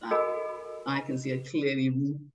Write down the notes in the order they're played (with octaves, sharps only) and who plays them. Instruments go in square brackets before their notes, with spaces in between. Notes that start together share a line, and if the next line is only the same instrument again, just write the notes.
[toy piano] F#4 A4 A#4 D#5 G#5 B5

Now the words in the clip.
that I can see are clearly,